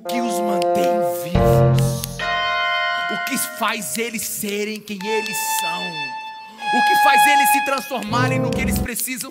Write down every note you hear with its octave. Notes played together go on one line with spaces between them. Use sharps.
F3
F1 A#2
D#5 F5 C6 F#6
A5
G#5
B2 D#3 E3 A3 A#3 C4
F1 B1 E2 G#2 G3 B3